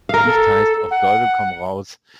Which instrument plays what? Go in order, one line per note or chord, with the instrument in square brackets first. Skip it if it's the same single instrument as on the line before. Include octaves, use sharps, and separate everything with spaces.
[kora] A#4 F5
[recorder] A4
F#5